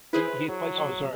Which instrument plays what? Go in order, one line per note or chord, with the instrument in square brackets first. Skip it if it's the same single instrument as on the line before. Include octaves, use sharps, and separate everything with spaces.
[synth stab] E4 G#4 C5 [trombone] B4
[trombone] F#3